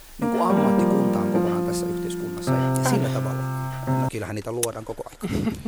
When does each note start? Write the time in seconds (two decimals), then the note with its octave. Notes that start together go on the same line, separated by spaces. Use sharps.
0.22 A#3
0.50 G3
0.57 A#3
0.63 G3
0.78 F3
1.35 F3
2.47 C3
3.87 C3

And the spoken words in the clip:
niin kuin ammattikuntaan kokonaan tässä yhteiskunnassa ja, ja sillä tavalla. No kyllähän niitä luodaan koko ajan.